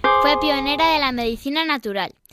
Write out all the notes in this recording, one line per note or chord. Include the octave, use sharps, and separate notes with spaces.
G#4 C5 D6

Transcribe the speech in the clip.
fue pionera de la medicina natural